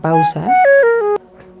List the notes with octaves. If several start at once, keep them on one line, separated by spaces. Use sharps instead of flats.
G#5
F#5
C#5
A#4
G#4